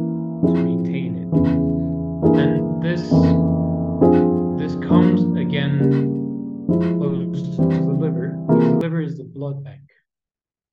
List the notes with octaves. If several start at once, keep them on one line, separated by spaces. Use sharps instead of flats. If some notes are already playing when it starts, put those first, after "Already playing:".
Already playing: E3 A#3 C#4 E4
F3 C4 E4 G#4
E2 C#3 E3
G2 E3 A#3 E4 G#4
F2 C#3 E3 A#3
G2 F3 C4 F4 G#4
G2 F3 A#3
C#3 G3 A#3
F3 G#3 E4
E3 G3 C4 G4
C3 E3 A#3 F4 G#4